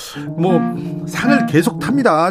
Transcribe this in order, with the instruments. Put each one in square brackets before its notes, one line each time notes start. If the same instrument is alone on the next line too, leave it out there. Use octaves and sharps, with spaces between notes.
[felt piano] D3
D#3
E3
[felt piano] F3 [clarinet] A#3
[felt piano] D3
D#3
[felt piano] D#3 [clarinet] A#3
[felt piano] E3
D3
C3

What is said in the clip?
뭐 상을 계속 탑니다.